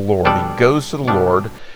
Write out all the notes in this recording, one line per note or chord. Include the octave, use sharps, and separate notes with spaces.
B2 G3 D4 A4 D5
B2 G3 D4 A4 D5